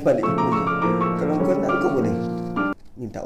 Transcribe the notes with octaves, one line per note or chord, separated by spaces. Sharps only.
C#3 F3 A3 C#6 E6
A#5 D6
C#6 E6
D6 F6
A2 F3 A#3 A#5 D6
C#6 E6
D3 G3 C#4
D6 F6
A#2 F3 A#3
G3 D4 D6 F6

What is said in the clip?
balik hubungan. Kalau kau nak kau boleh minta